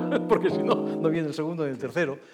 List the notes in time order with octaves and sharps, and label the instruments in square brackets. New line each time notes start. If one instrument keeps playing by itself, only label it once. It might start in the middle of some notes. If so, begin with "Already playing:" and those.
Already playing: [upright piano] F3 B3 D#4
D#3 G#3 C#4 F#4